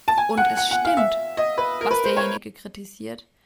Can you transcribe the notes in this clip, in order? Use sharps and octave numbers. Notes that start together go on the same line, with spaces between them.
A5
G#5
F#5
F#5
F#5
F5
E5
D#5
B4
A#4
B4
C5
C#5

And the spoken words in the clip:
und es stimmt, was derjenige kritisiert,